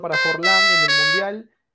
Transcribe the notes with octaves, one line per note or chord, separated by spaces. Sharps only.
C5
E5
C#5